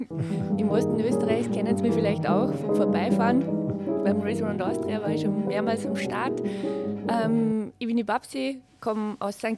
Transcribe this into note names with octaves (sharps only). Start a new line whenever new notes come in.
E3
G3 B3 G4
G2
D#3 A#3 D#4 G#4
A#2
G3 A#3 C#4 G#4
A#2
G3 A#3
G2
E3 A#3
D#3
G3 A#3 D#4
C#3
G#3 D#4 G#4 B4
G2
E3 G3 C#4
E3
G#3 D#4
G3
C#4 E4 G#4
G2
E3 A#3
B2
A#3 E4 G4
G#2
D#3 A#3 D#4
G3
B3 G4 B4
G#2
G3 C#4
B2
A#3 E4 G#4
G3
C#4 E4 G#4
G#2
G3 A#3 C#4
D#3